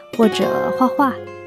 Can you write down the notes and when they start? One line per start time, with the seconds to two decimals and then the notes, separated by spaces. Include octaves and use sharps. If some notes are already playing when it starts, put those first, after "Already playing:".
0.13 D#5
0.23 F#4
0.32 G#5
0.42 C5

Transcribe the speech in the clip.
或者画画。